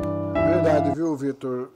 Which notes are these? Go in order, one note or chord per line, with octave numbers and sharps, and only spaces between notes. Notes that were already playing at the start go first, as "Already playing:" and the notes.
Already playing: G2 E3 D5
G2 E3 E5
E5
F5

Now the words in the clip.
Verdade, viu, Vitor?